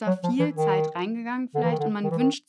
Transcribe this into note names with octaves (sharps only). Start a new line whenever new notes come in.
F#3
F3
E3
D#3
D3
E3
D#3
D3
D#3
E3
D#3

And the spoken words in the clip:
da viel Zeit reingegangen vielleicht und man wünscht